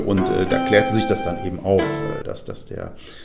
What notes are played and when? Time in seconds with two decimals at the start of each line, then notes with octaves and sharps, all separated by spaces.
0.17 F#2 F4 F#4
0.51 C4 G5
1.79 D2 E4 A4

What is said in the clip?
Und äh, da klärte sich das dann eben auf, äh, dass, dass, der,